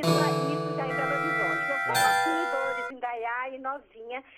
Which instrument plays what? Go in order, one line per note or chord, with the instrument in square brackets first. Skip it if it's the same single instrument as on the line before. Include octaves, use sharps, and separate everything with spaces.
[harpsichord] D3 E3
[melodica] E5 F5 G5
[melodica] B4 F5 [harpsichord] G5 A5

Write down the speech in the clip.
Isso, isso já em Belo Horizonte. Eu sou ah. nasci em Dores, Indaiá, e novinha.